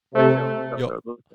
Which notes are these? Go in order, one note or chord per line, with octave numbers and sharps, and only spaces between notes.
C3 A3